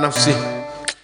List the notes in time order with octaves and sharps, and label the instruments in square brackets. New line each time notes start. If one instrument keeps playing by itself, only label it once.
[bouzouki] B2 D4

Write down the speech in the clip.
nafsih.